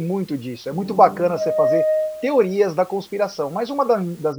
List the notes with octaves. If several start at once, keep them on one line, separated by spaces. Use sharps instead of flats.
F2 D3 G3
D#5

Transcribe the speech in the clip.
muito disso. É muito bacana você fazer teorias da conspiração. Mas uma das